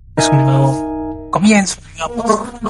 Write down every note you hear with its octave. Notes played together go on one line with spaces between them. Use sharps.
D#4 A#4 E5 G#5